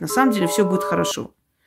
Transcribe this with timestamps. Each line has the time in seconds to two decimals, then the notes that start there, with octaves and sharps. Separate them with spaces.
0.09 G#4 C6 E6
0.25 D5
0.41 D5 G#5 B5
0.57 G#4
0.72 D5 B5 D6
0.88 D5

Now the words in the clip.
На самом деле все будет хорошо.